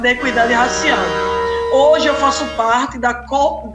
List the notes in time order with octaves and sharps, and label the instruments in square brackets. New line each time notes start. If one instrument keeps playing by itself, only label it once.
[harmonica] F#3 G3 D#4 [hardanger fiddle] A#4 B5
[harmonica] C#4 D#4